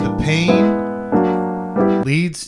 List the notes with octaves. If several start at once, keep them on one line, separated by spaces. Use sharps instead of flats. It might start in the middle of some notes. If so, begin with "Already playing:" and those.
Already playing: A2 E3 G3 A#3 D4
G#3 B3 E4
F#3 A#3 D4
G3 B3 E4 G4